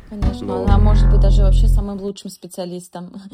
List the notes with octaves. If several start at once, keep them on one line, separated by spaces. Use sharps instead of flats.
B3
F1